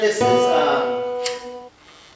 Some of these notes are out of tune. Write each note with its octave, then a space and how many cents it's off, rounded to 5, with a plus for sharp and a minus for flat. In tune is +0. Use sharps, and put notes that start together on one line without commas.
B3 +0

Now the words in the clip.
this is, um,